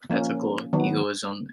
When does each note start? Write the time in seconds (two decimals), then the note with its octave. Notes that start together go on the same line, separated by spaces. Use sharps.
0.10 F3 A#3 C#4
0.73 D#3 F#3 B3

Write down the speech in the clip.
ethical egoism